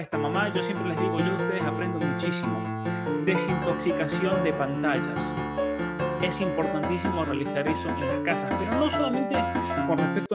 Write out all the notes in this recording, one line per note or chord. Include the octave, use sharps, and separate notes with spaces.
A2 A4
F3
F3 A#4
A2
A2 A4
F3
F3 A#4
A2
A2
F3
F3
A2
A2
F3
D3 A#4
F3
B4
D2
C5
D2
D3 C#5
F3
D5
D2 C#5
D2
D3
F3
D2
D2
D3 C#5
F3
D2 C5
D2
D3 C#5
G3
F2
F2
D3
G3
F2
F2
C5
D3 C#5
G3 D5
F2
F2 D#5
D3 E5
G3
F2 F5
F2
E5
C#3 F5
F3 G5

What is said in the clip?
a esta mamá. Yo siempre les digo, yo de ustedes aprendo muchísimo. Desintoxicación de pantallas. Es importantísimo realizar eso en las casas, pero no solamente con respecto